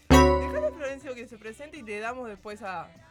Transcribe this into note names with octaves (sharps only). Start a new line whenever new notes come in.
D2 C4 F#4 C#5 B5